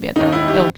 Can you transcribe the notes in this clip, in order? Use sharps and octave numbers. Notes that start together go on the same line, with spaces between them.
D#2 D#3 D#4
D#4
E4
G4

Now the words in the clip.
media och